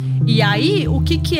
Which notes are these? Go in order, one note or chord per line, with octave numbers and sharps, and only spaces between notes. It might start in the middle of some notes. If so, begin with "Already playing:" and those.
Already playing: C3
D#3
D#3
E2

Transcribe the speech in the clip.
E aí, o que, que